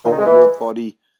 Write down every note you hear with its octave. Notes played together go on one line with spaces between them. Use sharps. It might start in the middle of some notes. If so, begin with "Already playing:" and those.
A#2
D#3
G#3
E3